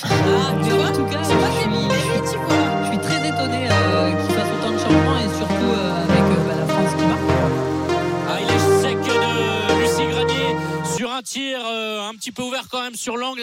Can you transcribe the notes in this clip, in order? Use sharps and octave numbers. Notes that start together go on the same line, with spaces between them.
G2 D#3 G4
G4
F2 C3 D#3 A#4
C5
G2 D#3 F5
F5
G2 D#3 D#5
F4
F2 D#3 D#4
G3
F2 C3 D#3 G3
D#4
D#4
F2 C3 D#3
F4
G2 D#3 G4
A#4
F2 D#3 A#4
A#4